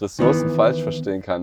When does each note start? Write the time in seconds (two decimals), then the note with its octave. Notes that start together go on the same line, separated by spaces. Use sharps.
0.19 D#3 E3 B3